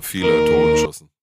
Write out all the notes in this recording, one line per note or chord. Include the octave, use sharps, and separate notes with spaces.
D#2 D#3 A#4